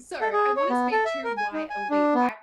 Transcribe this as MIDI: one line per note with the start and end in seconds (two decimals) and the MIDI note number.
0.21 0.28 69
0.33 0.52 68
0.57 0.69 73
0.69 0.87 59
0.92 1.04 69
1.05 1.21 76
1.24 1.32 70
1.37 1.47 80
1.53 1.63 63
1.70 1.88 80
1.90 2.14 62
2.14 2.27 59